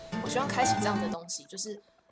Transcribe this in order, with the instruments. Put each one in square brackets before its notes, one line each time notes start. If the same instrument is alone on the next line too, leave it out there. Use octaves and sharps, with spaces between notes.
[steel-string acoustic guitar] F3 A3 A#3
D3
A2 G3
[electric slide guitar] A2 G5 [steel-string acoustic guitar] D4 D#4
[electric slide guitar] G#3 [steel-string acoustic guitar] G#4 A5
[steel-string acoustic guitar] F#4 G4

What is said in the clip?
我希望开启这样的东西，就是